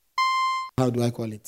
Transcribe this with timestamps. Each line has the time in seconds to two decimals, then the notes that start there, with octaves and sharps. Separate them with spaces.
0.18 C6